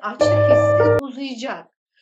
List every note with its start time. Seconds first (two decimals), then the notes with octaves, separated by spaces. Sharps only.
0.21 G#2 D5
0.51 D5
0.80 A#4